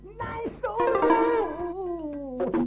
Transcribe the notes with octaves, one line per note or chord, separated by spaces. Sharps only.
F4
C5
G4
D#4
E4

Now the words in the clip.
难守住，